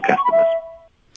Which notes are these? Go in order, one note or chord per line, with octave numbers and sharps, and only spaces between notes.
G5
F#5
C#6
B5
E5